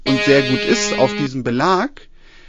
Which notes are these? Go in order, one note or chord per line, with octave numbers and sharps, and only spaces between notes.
G#3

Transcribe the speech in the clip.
und sehr gut ist auf diesem Belag,